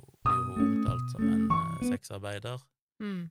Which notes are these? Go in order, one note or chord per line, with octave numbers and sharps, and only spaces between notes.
B2 D#6
A3 C#4
B2
A3 C#4
E3 C#6
B3